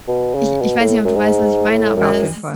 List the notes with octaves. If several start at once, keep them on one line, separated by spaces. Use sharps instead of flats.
B2
C#3
B2
A2
F#2
G#2
A2
F#2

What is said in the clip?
ich, ich weiß nicht, ob du weißt, was ich meine, aber ja, es ist Fall.